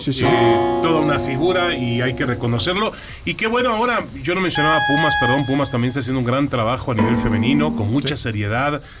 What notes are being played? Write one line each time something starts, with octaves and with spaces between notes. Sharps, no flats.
F#2 B2 C#4 F4
G#5
G3 A3 A#3 D#4 A4 B4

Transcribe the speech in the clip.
Eh, toda una figura y hay que reconocerlo. Y qué bueno, ahora yo no mencionaba Pumas, perdón, Pumas también está haciendo un gran trabajo a nivel femenino, con mucha seriedad.